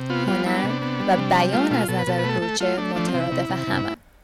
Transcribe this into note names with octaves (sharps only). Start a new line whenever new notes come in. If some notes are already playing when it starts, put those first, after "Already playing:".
Already playing: C3
B3 F4
G3 F4
B3 E4
D4
C3
D4
B3
G3
C3
G3
A3 F4
B2 F4
B2 A4
B4
B2 A4
A3 B4
A4
A3
A3 F4
A3 D4
F3 D4
C4
C3
E4
C3
C3
C3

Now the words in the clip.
هنر و بیان از نظر کروچه مترادف همه.